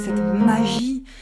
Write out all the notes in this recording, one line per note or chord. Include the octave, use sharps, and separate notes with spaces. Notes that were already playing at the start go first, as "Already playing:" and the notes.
Already playing: G#3
G#2
D#3 A#3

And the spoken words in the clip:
cette magie